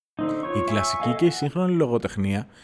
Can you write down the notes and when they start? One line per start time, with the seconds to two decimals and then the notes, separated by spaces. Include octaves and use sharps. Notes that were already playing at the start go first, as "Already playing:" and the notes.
0.19 D3 C4 D#4
0.43 F4 C#5 C#6
0.68 E5 G#5 C#6 E6
1.00 A4 D#5 F5 G#5
1.18 F#5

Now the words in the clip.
Η κλασική και η σύγχρονη λογοτεχνία